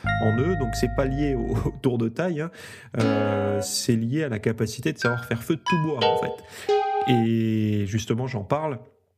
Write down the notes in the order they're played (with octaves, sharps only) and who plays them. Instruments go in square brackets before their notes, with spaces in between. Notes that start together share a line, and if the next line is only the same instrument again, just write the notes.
[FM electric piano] G#1 F5 A#6
[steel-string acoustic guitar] B3 C#4
[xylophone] F6 G6
B5 G#6 D#7
G#4 A#4 B4 D#5 F#5 A5
[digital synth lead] G#4 [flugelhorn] G5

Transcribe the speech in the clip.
en eux. Donc c'est pas lié au, tour de taille, hein. euh, c'est lié à la capacité de savoir faire feu de tout bois en fait. Et justement, j'en parle